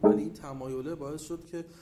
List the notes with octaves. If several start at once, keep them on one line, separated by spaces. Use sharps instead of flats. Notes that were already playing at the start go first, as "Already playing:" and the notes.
G#3 A3 D#4 G#4 A4 G5